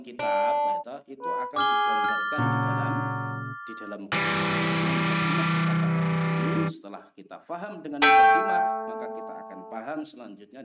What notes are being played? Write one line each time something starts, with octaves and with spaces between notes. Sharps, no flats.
D4
B4
G#4 D6 F6 G7
F6 A6
A#2 C#3 F#3
E3 G3
A3 G5